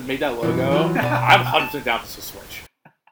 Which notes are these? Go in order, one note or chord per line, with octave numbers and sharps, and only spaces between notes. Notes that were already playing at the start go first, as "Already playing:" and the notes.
F#2 B2 E3
E3 F#3 F4
B2 D5 G#5
A5